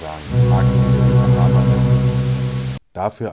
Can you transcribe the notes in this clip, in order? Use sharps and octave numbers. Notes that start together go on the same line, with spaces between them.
C2 B2